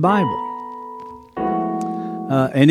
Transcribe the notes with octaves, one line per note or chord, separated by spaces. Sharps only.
B3 A4 A#5 B5
F3 G#3 A3 B3 E4 F#4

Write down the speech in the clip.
Bible. Uh, and